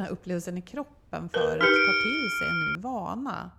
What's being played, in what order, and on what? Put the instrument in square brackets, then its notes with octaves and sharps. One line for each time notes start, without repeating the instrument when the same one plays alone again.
[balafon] A#4 B4
[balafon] D#4 G4 B4 [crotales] F6 C#7
[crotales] D7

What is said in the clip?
här upplevelsen i kroppen för att ta till sig en ny vana.